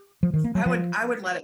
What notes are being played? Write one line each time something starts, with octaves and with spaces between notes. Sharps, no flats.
F3
D#3
A#3
F#3
F3